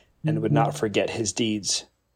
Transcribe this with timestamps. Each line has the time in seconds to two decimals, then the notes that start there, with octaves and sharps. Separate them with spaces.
0.24 D#3
0.49 D3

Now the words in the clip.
and would not forget his deeds,